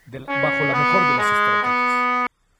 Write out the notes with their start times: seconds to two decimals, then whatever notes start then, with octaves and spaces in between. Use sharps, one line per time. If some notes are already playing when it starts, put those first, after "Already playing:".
0.28 C#4
0.73 B3
1.18 G#3
1.63 B3